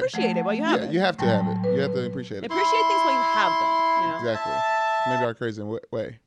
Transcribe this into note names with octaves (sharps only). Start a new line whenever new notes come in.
F3 A3 F#5
A2 F#3 G3 G5 A5 C6
B4
E4 C6
E5 A5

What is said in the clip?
appreciate it while you have Yeah, it. you have to have it. You have to appreciate it. appreciate things while you have them. You know. Exactly. Maybe our crazy way.